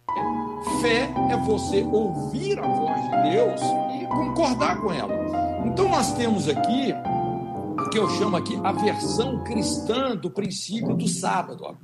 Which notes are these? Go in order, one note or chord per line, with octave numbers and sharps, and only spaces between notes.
B5
D#2 D#3 G#3 G#5
C2 C3 D#3 B3 B5
F2 C3 G3 C4 G5
D#2 D#3 B3 D4
D2 D3 G#3
B2 G3 C4 G5
G#5
C3 G3 D4 F5
D#5
B2 G3 C4 G5
C2 B2 B3 B5
D2 D3 G3 C6
F2 D#3 G3 B3 D#5
F5
C2 C3 F3 B3
G5
G#2 D#3 B3 D4
B2 B3 D4 F5
D2 C3 F3 G5
G2 D#3 G#3
D6
G#2 F3 C4 C6
G#2 F3 C4
G#5
F2 D3 G3 C4
D#2 D#3 B3 D4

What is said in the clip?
Fé é você ouvir a voz de Deus e concordar com ela. Então nós temos aqui o que eu chamo aqui a versão cristã do princípio do sábado.